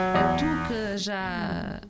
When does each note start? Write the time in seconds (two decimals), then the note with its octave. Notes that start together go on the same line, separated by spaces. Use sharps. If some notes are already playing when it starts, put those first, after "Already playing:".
Already playing: F#3
0.14 E2